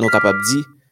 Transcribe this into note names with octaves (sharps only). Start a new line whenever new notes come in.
D6 F6 B6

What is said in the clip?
nou kapap di,